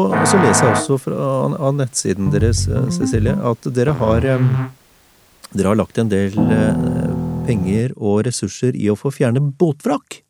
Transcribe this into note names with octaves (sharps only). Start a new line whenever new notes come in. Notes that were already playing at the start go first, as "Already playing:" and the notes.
G#2 D#3 A3 B3
D3
F#1
F#1
C3
F3
C4
G1
G3
E2
C3
E1 B2